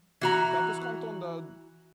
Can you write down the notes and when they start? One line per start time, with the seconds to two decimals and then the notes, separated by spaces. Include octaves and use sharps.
0.21 E3 F#4 A#5